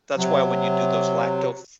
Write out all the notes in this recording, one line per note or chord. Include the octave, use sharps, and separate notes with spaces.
C3 F#3